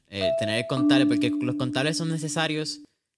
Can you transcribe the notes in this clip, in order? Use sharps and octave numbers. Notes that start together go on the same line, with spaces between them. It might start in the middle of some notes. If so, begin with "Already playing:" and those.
E5
D4